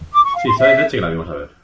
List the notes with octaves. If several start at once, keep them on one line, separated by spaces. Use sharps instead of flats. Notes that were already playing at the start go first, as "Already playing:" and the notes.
D6
C#6
F5
C6
E5